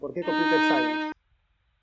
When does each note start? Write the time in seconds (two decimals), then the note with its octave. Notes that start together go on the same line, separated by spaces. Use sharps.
0.25 D#4